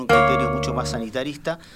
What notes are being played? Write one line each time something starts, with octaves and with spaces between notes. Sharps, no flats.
D2 A#3 C#5